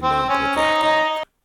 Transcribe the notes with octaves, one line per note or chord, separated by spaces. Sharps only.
C4
C#4
D#4
D#4